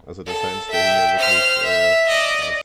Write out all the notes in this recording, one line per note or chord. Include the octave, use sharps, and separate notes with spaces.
A4
E5 G5
C5 F6
E5
D5 D#5